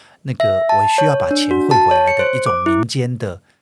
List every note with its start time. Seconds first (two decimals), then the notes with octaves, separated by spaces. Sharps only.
0.40 E5
0.69 A5
0.98 C#5
1.31 D4
1.51 F#4
1.71 A5
1.91 C#5
2.08 C#7
2.19 C5
2.46 D6
2.66 E4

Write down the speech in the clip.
那个我需要把钱汇回来的一种民间的。